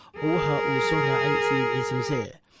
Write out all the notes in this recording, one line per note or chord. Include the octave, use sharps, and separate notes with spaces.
G#4 A#4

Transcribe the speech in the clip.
oo waxa uu soo raacay sayid ciise masiix